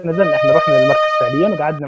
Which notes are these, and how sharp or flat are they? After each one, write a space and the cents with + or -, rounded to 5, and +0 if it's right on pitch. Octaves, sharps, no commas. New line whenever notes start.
D#5 -20